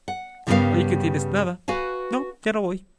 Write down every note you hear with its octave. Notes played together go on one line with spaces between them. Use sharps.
F#5
G2 C#3 G3 B3 A#4 F5
F#4 B4 F5 G#5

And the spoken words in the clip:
Oye, ¿qué tienes? Nada. No, ya no voy.